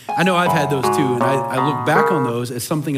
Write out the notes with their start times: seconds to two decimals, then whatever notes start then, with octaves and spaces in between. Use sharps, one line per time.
0.09 G#5
0.46 F#2 B5
0.83 G#2 F#4
1.20 A#2 C#5
1.58 B2 A#5
1.95 C#3 A#4